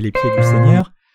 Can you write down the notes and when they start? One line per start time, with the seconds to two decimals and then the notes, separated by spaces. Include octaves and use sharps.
0.15 C5
0.37 A#2